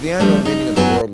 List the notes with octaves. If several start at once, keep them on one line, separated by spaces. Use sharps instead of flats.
F3 G3 A3 D4
D#4
F#2 F#3 B3 E4 G#5